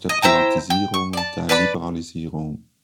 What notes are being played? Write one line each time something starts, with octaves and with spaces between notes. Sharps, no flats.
D#5
E4 C5 G5 A#5
G5
C#6
D5 A5
B4 D5 A5 B5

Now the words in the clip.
der Privatisierung und der Liberalisierung